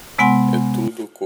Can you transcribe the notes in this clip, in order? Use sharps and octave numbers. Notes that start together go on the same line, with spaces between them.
C3 G#3 B3 F#5 G#5 C6